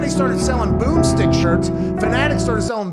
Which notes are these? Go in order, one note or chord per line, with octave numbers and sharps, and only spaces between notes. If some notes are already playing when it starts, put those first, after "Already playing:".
Already playing: B1 D3 E4
F#3
D2
E1
C3 E4
E3
F#3
F#3
F#4
A1 E4
F#3